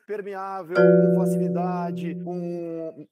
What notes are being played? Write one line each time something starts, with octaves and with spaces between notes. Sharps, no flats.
F3 F4 F#4 B4 D5 F6